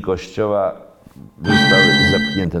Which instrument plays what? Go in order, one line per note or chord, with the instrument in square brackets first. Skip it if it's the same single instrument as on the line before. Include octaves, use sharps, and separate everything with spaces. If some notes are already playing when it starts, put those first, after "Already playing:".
[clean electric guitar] C#2 A3 G5 [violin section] G6 B6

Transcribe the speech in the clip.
kościoła zostały zepchnięte